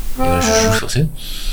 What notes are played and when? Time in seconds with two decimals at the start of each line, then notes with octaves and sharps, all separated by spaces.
0.18 C4
0.44 A3
0.60 A3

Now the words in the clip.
Et là, je joue sur scène.